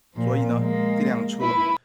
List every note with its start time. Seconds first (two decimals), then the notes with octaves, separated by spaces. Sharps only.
0.14 A#2 F3
0.58 G#3 A#3
1.40 E4 B4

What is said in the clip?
所以呢，这辆车